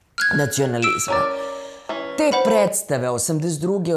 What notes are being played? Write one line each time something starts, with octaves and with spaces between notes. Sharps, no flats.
F6 F#6 G#6
E6 D7 E7
C#4 A#4 D5
E3 C#4
C5 F#5 B5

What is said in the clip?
nacionalizma. Te predstave 82.